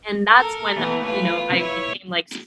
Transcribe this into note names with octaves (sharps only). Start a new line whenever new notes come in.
A4 A#4
E3 A3 B3
F4 B4 C#5
E4 C#5